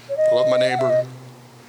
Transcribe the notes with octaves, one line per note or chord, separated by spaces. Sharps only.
C#5
D#5
F#5
E5
D#5